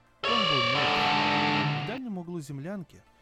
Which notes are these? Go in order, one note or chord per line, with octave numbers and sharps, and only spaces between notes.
C#5 D5
G#2 D3